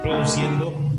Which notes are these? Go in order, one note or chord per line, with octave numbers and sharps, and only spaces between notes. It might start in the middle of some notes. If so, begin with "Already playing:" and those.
Already playing: D#4 F#4
D2 D3 G#3
D#3 F#3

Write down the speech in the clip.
produciendo